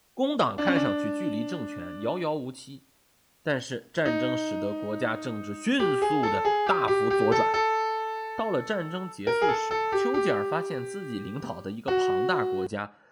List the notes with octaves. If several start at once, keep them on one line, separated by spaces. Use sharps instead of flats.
D4
C#4
D4
D#4
G4
G#4
A4
G#4
G4
G4
G4
A4
A4
A#4
G#4
A4
A4
G4
G4
F#4